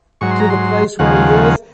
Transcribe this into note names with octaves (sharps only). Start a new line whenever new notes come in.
G#2 F#3 C#6
C6
A#5
C6
D#2 C#3 F3 G#3 F#5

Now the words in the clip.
to the place where he is.